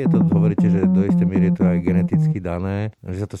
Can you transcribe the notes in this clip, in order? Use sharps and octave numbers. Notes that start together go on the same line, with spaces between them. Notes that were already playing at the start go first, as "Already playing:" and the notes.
E3
F3
E3
E3
F3
F#3
F3
F3
F3
F3
D#3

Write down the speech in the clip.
Je to hovoríte, že do istej miery je to aj geneticky dané, že sa to